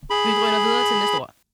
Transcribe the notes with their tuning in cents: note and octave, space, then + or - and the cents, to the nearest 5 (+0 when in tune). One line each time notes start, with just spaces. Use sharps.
G#4 +0 B5 +0